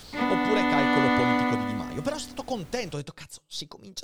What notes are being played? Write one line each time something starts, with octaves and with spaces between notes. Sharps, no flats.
B3 D4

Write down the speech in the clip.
oppure calcolo politico di Di Maio, però sono stato contento, ho detto cazzo, si comincia